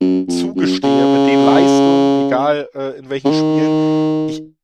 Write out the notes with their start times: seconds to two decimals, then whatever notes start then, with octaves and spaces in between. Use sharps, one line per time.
0.01 F#2
0.28 F2
0.55 F#2
0.83 C#3
3.24 C#3
3.30 D#3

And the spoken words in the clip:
zugestehe mit den Leistungen, egal äh, in welchen Spielen. Ich